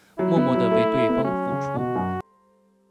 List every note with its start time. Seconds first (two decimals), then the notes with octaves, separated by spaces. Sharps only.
0.19 F#3 E4
0.36 B3
0.55 F#3
0.71 A3
0.97 A3
1.09 B3
1.17 A3
1.24 F#3 C#4
1.51 C#3
1.77 B2 F#4
1.95 F#2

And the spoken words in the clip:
默默的为对方付出。